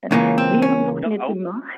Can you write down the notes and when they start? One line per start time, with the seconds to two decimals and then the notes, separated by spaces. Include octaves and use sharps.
0.11 C#2 C#3 E3 A#3 C#4
0.38 C4
0.62 C#4